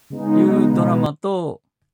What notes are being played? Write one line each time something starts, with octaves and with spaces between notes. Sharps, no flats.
C#3 G#3 B3 D#4
B2 G#3 B3 D#4